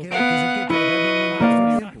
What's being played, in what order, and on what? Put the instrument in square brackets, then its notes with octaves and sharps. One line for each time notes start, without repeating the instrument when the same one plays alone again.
[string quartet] B3 F5 F#5 [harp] D7
[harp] E4 [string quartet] B4 D#5 C#6
[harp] A#3 D5 F5